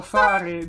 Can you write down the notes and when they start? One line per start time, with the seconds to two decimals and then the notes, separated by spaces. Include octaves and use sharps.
0.16 C5
0.22 B4
0.27 G5